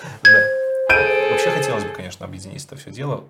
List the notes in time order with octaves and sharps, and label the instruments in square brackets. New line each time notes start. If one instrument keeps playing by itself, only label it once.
[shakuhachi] C5 [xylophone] G#6
[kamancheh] G#4 A4 [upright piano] G6 D7 D#7